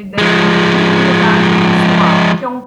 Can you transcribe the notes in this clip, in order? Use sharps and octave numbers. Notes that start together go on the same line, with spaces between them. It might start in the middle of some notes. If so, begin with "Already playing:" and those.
F3 G#3